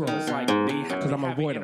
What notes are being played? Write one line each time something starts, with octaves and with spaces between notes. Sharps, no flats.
D#3
B2
G#2
E2
F#2